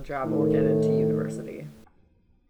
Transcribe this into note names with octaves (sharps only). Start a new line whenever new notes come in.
A2 D#3